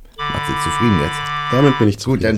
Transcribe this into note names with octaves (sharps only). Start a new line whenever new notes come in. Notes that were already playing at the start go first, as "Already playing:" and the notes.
D3 B5 D6